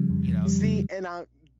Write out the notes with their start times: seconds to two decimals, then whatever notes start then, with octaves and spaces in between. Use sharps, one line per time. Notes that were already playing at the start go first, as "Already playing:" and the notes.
Already playing: C#3 F3 G3
0.10 F2
0.28 F2
0.45 G3
0.63 C#3